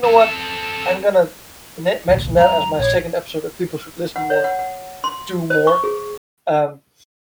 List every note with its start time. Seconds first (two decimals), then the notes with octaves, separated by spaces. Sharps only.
0.04 C4 A4
2.08 D1 B1 A#2
2.38 F2 G3 A#5
2.79 A#1 C#5
4.16 F#5
4.30 C#5
4.44 F#5
4.59 F#5
5.04 C6
5.50 C5
5.67 C#6
5.84 G#4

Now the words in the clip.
know what? I'm gonna ne- mention that as my second episode that people should listen more to more. Um,